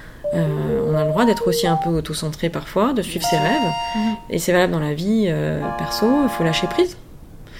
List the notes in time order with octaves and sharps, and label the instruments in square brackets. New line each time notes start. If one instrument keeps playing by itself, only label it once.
[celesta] D5
G4
A#4
D#5
A#5
A#4
G5
[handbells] F5 [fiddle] A#5
[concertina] A#3 F4 D5 G#5